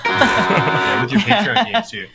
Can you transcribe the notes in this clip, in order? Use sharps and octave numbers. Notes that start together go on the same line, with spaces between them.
F#4 A#4